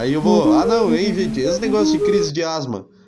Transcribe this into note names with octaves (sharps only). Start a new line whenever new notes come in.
G#3
D#4
A#4
A#3
A3
A3
C5
C4
D#4
G#4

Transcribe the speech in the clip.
Aí eu vou, ah não, hein, gente, esse negócio de crise de asma.